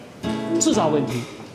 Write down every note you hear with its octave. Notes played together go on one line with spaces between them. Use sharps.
B2 A3 C#4 E4 G#4
B2 A3 C#4 E4 F#4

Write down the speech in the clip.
制造问题。